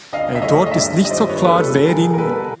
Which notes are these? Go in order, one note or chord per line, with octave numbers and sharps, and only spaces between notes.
D2 D#5 F5
E5
C#3 F#3 A3 C#5 D#5
D#5
G2 D5 E5
D#3 G3 D#5
C5 D5
G2 B4 C#5
A4 B4
D3 G3 A4
A4
C2 G#4 A#4
A#4
B2 G3 A4 B4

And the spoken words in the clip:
Äh, dort ist nicht so klar, wer ihn